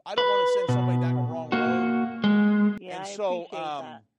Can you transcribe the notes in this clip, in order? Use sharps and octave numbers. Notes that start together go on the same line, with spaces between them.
B4
B2
A#3 F#4
G#3